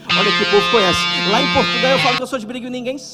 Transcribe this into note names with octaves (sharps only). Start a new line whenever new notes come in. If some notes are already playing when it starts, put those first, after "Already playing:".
F3
D#3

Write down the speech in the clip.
Olha aqui, o povo conhece. Lá em Portugal eu falo que eu sou de Birigui, ninguém